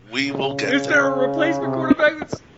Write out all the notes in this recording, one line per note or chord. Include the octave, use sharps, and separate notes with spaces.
C#3
C3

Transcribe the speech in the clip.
We will get Is there. there a replacement quarterback that's